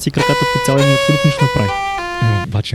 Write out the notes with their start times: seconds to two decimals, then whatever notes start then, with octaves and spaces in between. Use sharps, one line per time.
0.18 B4
0.78 C#5
1.39 B4
1.68 G4
1.98 F4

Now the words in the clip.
си краката по цял ден и абсолютно нищо не прави. Има, обаче